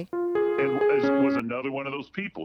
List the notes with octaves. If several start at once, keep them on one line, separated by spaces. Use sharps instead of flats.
F4
G#4
G#4
G#4
C#4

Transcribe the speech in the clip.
yes. And as was another one of those people.